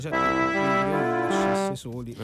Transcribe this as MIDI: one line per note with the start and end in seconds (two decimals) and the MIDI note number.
0.12 0.49 36
0.12 0.81 64
0.12 0.81 76
0.54 1.00 55
0.91 1.54 50
0.91 1.54 64
0.91 1.54 65
1.30 1.71 55